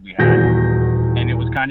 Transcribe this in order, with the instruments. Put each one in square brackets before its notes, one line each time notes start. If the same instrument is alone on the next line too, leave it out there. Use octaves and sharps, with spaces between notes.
[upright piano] D#1 E2 F#4 G#4 G6 A#6